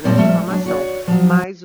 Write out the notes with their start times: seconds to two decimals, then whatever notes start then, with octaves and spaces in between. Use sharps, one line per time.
0.04 F#2 A#2 G3 C4 D5 A5
0.17 F3 G3 A3 A#4 E5
0.47 F#3 D4
0.66 F#4 C#5 D5
1.07 F3 F#3